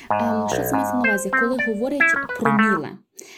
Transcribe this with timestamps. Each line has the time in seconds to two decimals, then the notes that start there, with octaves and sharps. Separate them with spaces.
0.10 G#2
0.52 B1
0.74 G#2
1.04 C5
1.33 C4
1.59 D5
2.00 E4
2.16 C#4
2.29 B4
2.45 C#3
2.59 A3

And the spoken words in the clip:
ем, що це мається на увазі, коли говорять про міле?